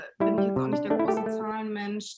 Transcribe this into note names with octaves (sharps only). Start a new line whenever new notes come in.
G3 E4
G3
C3
D4
A3 D4
E4
A3 G4
A4
A3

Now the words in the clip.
bin ich jetzt auch nicht der große Zahlenmensch,